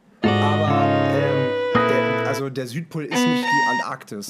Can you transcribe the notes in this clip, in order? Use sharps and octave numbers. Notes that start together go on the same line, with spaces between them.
G#2 F4 F#4 A4 D5 D#5
C#3 C#4 D#4 F4 A4
B4
A#2 A#3 C4 E4 A4 D#6 F#6 A#6
B3
A#5